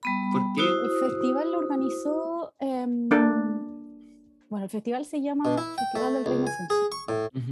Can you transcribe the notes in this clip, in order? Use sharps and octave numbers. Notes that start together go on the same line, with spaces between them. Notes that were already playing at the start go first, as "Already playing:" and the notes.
G3 B3 B5
E4 F#4 C5 D#6
A#3 D4 A4
B2
E4
G5
A3
C#2
G#5
G#4
C#6
A2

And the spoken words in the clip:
¿Por qué? El festival lo organizó em, bueno, el festival se llama Festival del Reino Fungi.